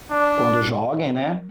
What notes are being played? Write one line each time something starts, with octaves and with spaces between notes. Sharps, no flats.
D4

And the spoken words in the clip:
quando joguem, né?